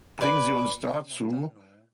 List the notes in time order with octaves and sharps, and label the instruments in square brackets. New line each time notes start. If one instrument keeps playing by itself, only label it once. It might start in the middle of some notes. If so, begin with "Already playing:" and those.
[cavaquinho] B4 D5 G#5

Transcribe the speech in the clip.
bringen sie uns dazu,